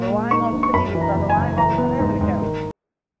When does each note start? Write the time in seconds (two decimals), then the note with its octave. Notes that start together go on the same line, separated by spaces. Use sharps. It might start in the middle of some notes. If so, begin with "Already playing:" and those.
Already playing: A#2
0.10 G#3
0.31 D#4 C#6
0.52 A#1
0.63 C#6
0.73 F#2 B5
0.95 E3
1.01 A#5
1.15 F#1
1.30 G#5
1.37 F#1
1.58 E3 A#5
1.78 B3
1.99 G#2
2.21 G#2
2.42 D#3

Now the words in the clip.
relying on savings, I'm relying on retirement accounts.